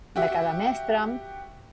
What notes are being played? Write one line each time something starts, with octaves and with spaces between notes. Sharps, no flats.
F#4 G4 E5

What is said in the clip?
de cada mestre